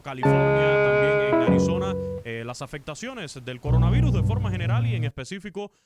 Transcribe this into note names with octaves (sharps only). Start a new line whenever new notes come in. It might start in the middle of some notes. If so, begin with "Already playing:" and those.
C#2 C#3 G#3 A5
E4
C#2 F#2 B4
B1
G2
A#2